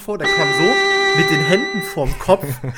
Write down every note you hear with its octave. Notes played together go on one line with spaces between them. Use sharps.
G4 B6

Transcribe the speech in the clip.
vor. Der kam so mit den Händen vorm Kopf